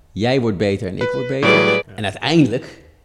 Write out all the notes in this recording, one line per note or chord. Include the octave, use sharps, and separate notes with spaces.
B4
A2 F#3 G3 G#4 B4 D5